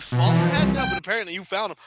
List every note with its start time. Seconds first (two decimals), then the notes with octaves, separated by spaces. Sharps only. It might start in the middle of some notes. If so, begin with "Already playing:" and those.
0.12 B2
0.26 E3
0.38 F3
0.56 C2
0.78 G5